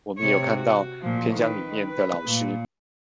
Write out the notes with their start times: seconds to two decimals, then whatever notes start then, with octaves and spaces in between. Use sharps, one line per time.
0.18 C3 C#5
0.56 F#4
1.01 A#2 F3
1.34 D#3 B4
1.88 B4
2.25 A#2